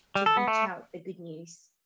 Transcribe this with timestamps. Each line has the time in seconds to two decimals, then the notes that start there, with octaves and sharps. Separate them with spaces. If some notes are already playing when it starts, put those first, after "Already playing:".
0.15 G3
0.26 A4
0.37 B3
0.48 A3